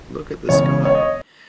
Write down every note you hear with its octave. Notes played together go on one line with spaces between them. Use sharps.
E1 E2 C#3 C#5
C#5
D#5